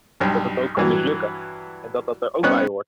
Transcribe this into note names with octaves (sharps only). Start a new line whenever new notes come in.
B1 G2
G2 E3 F#3
C2 B3 C#4 D#4 F#6